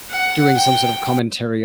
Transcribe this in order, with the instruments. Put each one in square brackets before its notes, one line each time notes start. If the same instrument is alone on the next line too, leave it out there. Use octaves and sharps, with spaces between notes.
[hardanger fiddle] F#5
G5